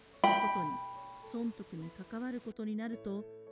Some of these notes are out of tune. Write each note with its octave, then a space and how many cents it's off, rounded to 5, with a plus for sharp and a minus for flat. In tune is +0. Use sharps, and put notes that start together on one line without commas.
G5 +15 B5 +0